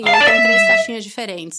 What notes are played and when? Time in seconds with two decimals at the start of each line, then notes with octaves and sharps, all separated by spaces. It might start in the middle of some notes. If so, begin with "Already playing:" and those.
0.07 F5
0.13 A5
0.20 D5
0.27 E5